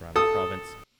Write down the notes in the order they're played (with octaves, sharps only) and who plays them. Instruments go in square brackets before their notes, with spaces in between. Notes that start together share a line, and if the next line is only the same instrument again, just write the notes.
[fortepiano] A4 D#6